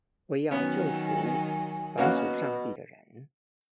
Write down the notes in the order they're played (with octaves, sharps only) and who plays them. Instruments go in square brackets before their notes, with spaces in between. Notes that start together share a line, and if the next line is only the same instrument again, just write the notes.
[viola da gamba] D#3 F#3 [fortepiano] B3 C#4 [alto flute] G#5
[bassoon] B2 [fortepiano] A#3 C#4 F#4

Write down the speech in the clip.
为要救赎凡属上帝的人。